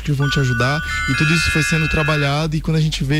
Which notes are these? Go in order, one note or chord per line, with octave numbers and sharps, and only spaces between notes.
D6 F#6 G7
E6 A6 C7 G7
F6 G#6 D#7 E7